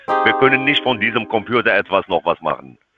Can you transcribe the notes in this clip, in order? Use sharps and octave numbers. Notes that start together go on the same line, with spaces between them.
C4 D#4 G4 G#4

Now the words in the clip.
wir können nicht von diesem Computer etwas noch was machen.